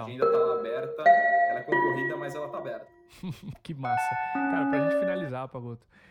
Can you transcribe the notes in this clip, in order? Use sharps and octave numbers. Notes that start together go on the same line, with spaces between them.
A#4
F5
F4
F#5
A5
C#4
D5